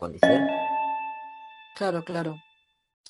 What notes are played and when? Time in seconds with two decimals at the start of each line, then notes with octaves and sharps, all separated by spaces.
0.23 C#4 D#5
0.49 A5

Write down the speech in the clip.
condición. Claro, claro.